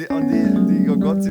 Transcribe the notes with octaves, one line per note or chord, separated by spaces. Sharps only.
C#4
B3
A3
G3
F#3
G3